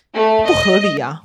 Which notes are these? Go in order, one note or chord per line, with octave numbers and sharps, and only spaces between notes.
A3
D#5